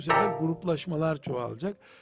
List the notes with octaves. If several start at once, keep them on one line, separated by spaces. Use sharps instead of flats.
D#2 A#2 G4 A4 E5 A#5